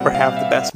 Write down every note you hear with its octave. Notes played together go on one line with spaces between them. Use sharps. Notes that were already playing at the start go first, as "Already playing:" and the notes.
Already playing: A#2 G3 C4 F#5
F5
E5